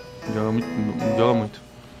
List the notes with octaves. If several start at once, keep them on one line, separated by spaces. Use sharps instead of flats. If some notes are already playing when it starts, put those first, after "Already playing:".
Already playing: B4
E3 A3
E2 G#4
C#3 F#3 B3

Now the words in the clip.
Joga muito, joga muito.